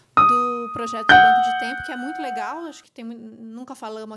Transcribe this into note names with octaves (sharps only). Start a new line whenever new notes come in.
D#6
F#5 G6